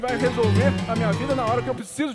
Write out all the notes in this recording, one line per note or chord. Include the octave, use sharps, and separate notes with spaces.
C#3
E3
F2 F3
G2 G3
F3
F#2 F#3
F2 F3
E2 E3
D#2 D#3
C3
B2